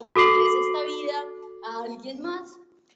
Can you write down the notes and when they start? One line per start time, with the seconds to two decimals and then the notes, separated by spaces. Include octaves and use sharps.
0.16 F#4 A4 D6 C7 F#7